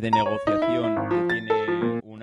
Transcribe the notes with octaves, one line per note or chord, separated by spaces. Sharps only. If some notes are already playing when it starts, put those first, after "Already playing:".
A#5
C#5
D#4
E4
E4
G#1
F3
A6
A4
F3
A#2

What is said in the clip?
de negociación que tiene un